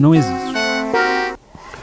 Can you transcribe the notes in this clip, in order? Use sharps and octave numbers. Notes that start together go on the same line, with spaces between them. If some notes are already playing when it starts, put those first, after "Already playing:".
C4 F#4
A3 F#5
F#4 G4 A#4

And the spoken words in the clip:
não existe.